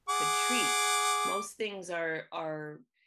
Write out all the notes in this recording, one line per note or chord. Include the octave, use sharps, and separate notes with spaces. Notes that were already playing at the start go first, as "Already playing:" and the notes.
G#4 F#5 D6